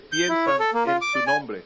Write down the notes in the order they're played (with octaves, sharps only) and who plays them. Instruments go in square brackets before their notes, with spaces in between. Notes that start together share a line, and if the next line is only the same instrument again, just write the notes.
[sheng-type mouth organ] G6
E4
C#5
A4
A#3
F4
D6
D5
G#5